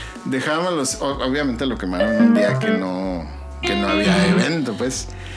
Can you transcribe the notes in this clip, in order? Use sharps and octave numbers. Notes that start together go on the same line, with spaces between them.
D5
A#3
D#5
C3
A3
F4
D#4
F3 F#3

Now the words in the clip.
dejábamos los. Obviamente lo quemaron un día que no, que no había evento, pues.